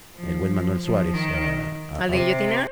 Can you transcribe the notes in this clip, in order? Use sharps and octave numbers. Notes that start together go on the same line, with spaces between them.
F3
F3
D#3
C3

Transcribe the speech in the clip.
el buen Manuel Suárez. A, a- ¿Al de Guillotina?